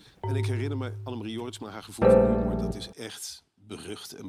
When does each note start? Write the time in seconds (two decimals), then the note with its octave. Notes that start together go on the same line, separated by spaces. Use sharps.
0.24 G#2
2.02 A#1 G3 A3 B4 C5